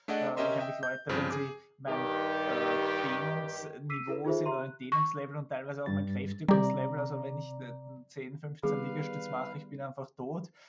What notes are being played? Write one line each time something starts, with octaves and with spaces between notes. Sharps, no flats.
A3 D4 G#4 D5 D#5 F#5
C#4 G4 A#4 D#5 E5 C6
D#5 E5 G5
G6
G2 C#3 F3 C4
G#4 D6
G2 D#3 G4
D6 E6 B6 C7 D#7
E4 A4 B4
D#4 F4 G#4 C5 E5
G4 E5 A#5 C6 D#7
F#6
C#6
G2 G3 A6
C3 G3 G4 D5 A#5
D#3 G3 B3 G#4 B4 F5